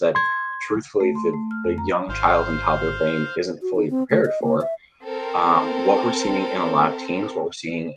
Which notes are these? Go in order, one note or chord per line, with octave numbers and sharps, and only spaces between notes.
C6 G#6
A3
C6
A3
F6
F2
A#5
G#1 C5 F5
F#4
D#4
C4
A3
D#5
A#3
E5
C4 A4 A#4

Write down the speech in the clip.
that truthfully the, the young child and toddler brain isn't fully prepared for, um, what we're seeing in a lot of teens, what we're seeing